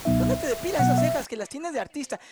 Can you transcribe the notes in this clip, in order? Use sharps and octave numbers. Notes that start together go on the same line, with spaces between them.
C#2 B2 F#3 B3 D#4 E5
B2 F#3 B3 F#5
E5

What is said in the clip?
¿Dónde te depilas esas cejas que las tienes de artista?